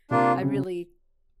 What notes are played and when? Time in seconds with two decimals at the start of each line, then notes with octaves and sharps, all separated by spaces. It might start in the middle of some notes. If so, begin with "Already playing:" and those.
0.11 C3 A#3 D4 F4
0.42 C#3